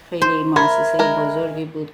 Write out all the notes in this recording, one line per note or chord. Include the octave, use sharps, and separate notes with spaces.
C5
A#4 E5 B5 G#6
G#3 A#4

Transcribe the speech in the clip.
خیلی مؤسسه بزرگی بود.